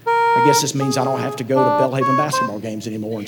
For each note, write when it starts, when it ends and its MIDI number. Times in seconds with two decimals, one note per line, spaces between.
0.07 0.58 70
0.81 1.34 68
1.55 1.84 62
2.01 2.23 73
2.33 2.45 72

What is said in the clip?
I guess this means I don't have to go to Belhaven basketball games anymore and